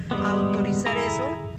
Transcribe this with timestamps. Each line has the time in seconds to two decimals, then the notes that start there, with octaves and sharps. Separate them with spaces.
0.11 G3 G#3 B3
0.86 E4 G#4 A4 G#5 A#5